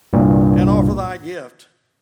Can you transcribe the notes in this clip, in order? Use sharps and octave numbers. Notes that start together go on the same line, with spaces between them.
C2 G2 A#2